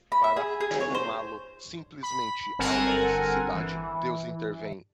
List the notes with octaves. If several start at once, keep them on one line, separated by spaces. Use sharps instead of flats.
B5
E5
G#4
G#4
C#5
C5
B5
G1 C4 A4 A#4 F#5 G#5
E3